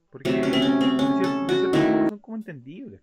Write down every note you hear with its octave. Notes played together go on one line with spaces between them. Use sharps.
C3 F#3 A3
C#4
C4
C#4
C4
C#4
A4
F#4
D#3 A3 E4